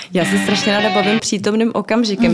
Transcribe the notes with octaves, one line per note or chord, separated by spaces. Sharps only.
G2
C#3 G4
C#5
F#4
D#3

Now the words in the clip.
Já se strašně ráda bavím přítomným okamžikem, mm-hmm.